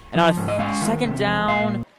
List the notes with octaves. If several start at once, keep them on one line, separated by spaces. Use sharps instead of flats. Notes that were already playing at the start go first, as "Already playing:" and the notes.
F3
G#2
D#5
G#3 F5
D#3
C3
F2
A#2 F5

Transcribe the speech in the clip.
And on a th- second down